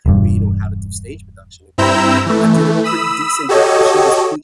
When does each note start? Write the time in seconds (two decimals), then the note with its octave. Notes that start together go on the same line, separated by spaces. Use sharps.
0.06 E1 G2
1.78 G2 C4 E4 A#5 E6 G6
2.26 E3 A3
2.84 B5 D#6 E6
3.49 F#4 G4 A4 C#5 D#5